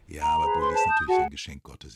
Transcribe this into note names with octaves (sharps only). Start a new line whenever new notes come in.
A#5
G#4 B4 C5
C6
A5
D#6 G6
F#4 G#4 F#5 A5